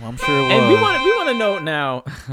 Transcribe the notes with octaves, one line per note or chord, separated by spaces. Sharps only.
C5 G5